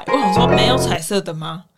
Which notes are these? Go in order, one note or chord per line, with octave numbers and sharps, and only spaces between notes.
G#4 A#4 C5
G#5 B5
F1 A5 E7
C#4 F#4 D#5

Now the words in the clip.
嗯、我想说没有彩色的吗？